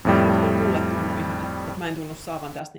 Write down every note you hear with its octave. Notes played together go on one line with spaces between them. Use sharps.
F2 A2 G3